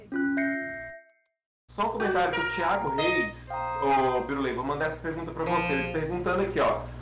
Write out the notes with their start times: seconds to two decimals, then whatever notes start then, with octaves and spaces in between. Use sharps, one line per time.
0.12 C#4 F4 F#6
0.37 E5 G6 A#6 C7 C#7
2.00 F#4
2.33 A#4
2.98 D#5
3.50 C5 F5 G5 A#5 D#6
5.46 F3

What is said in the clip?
Que... Só um comentário que o Thiago Reis, ô Birulei, vou mandar essa pergunta para você. Ele perguntando aqui, ó.